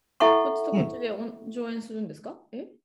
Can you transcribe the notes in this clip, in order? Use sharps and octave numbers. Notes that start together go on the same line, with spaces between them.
E4 A4 E5 F#5 C#6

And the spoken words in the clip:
こっちとこっちでお上演するんですか、え？